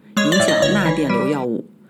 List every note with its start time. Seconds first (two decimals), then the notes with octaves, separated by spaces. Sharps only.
0.17 G#3 C#5
0.32 D5
0.40 A2
0.48 D#5
0.62 G1 C#5
0.85 E3
1.09 G3